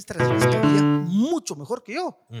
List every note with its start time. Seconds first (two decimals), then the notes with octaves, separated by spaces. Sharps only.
0.19 B2
0.30 A2
0.41 B2
0.52 A3
0.63 D3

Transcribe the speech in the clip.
instalaciones todavía mucho mejor que yo,